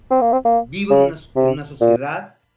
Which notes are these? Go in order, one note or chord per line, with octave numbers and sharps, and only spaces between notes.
C4
A#3
C4
A#3
C#3
C3
A#2